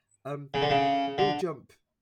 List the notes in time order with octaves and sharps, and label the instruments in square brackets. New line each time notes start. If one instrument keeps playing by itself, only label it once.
[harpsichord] C#3
D3
C#3
D3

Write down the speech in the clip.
Um, we'll jump